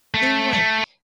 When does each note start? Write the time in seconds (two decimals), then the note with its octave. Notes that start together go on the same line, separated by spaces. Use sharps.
0.14 A3
0.53 A3